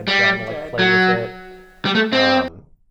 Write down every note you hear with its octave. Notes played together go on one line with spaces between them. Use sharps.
G3
F#3
G3
A3
C4